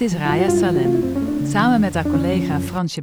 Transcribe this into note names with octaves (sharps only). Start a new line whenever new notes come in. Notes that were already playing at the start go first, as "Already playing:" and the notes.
F#3
E4
G2 F4
F#4
G2 F4
E4
E3 F4
F#4
A3 F4
E4
F#2 C4
C#4
A3
D4
C#3
E3
F2
F2
D4
D3 C#4
F3
F#2